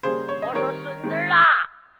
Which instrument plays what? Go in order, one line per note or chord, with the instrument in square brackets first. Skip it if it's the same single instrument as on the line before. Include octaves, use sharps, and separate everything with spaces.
[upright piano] C#3 G3 A#3 G#4 C5
C#5
D#5
D#3 G3 C4 A#4 C#5
D#3 G#3 C4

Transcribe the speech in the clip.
我说孙子啦，